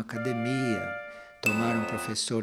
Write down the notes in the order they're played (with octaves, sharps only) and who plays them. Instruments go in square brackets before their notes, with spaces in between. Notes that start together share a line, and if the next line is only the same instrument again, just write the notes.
[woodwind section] D5 F5
[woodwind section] F2 F#3 B3 [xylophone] E7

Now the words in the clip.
academia, tomar um professor